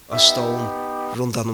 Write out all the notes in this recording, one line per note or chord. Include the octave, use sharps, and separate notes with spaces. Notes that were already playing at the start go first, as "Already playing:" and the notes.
B3 D#4 G4 E5